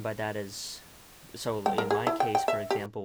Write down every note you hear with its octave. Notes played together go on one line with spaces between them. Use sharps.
G5
A#4
G#4
E4
G5
G5
E5
G4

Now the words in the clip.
by that is, so mm-hmm. in my case, for example,